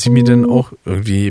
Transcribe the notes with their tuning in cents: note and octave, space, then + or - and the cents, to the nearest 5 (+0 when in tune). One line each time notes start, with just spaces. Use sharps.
B3 -45